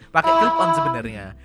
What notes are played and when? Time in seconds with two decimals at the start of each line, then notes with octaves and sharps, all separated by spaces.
0.24 E4
0.57 E4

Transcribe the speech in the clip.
pakai clip on sebenarnya.